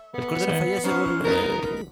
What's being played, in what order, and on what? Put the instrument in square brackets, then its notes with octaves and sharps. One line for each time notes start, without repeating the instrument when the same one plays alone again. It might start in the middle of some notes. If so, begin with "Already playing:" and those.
[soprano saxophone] B3
[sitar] C#4 D#4 C5
[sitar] B3 D#4 [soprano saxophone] A#4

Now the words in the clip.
El cordero Sí. fallece por. eh,